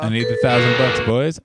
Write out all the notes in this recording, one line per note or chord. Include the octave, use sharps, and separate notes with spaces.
A4 B4
A#3 F#4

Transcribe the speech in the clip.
I need the thousand bucks, boys.